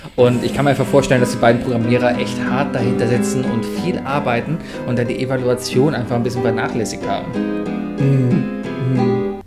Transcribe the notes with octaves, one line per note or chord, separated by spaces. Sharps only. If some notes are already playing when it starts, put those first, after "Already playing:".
G#2 D#3 G#3 C4 F4
C3 F3 G#3
F2 C3 G3
G#3 C4 D#4 B4
F3 C4 F4
B2 B3 D#4
B2 G#3 B3 D#4
C3 G3 C4
G#2 G3 B3 D4 G4
D3 G#3 C4 G4 C5
G#3 B3 D#4 G#4 B4
G2 F3 B3
F2 D3 G#3
C3 D#3 G#3
D#3 B3 F4 C5 D#5
G3 C4 G4 C5
B2 B3 D#4 G4
D#3 G#3 C4
F2 D3 G3
B2 B3 D4 G4
G3 D4 F4
F3 C4 F4 B4
F3 G#3 C4 D#4 G#4
F3 G#3 B3 D4
F3 B3 D4 G#4
G#3 C4 F4
C3 F3 B3 F4 G#4
G#3 B3 D4 G4